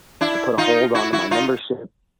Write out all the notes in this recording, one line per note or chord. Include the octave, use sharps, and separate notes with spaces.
D4 E4
D#4 F4
E4 F#4
E4 F#4
D#4 F4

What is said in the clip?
to put a hold on my membership."